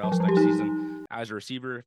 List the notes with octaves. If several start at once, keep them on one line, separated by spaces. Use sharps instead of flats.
F#3
F3
G3
G4
D#4